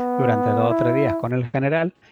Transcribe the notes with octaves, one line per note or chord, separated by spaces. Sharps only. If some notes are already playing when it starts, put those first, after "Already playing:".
Already playing: B3
E4